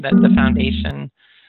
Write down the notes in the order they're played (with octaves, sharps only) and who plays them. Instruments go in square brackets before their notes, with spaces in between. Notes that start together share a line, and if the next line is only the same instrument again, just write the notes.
[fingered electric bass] F#3 [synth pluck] G3 A#3
[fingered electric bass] D#2 G#3